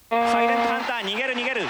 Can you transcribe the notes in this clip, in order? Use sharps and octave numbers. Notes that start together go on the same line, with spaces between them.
A#3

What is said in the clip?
サイレントハンター逃げる逃げる。